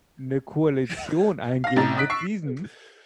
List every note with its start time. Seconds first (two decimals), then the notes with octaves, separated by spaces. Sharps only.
1.64 F5 A#6
1.76 A1 A2 A#5 A6
1.97 D#6 F#6 B6 D7
2.10 C#6 E6 C7